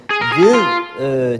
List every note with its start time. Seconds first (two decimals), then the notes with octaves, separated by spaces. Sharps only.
0.10 G#4
0.21 A#4
0.32 G#4
0.43 A5
0.53 F4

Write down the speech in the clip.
ved øh,